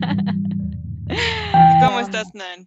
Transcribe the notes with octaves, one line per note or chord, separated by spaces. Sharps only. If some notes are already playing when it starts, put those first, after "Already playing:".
Already playing: E3 G3
F#2
E2
E2
E3 G5